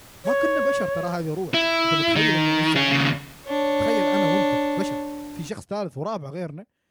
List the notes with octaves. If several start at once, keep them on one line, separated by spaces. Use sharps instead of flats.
C#5
E4
D#3
C#4 G#4
D#2 C#3
D4 C#5